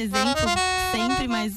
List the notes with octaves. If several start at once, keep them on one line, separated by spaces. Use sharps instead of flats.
C4
C#4
D#4
F4
F#4
F4
F#4
F4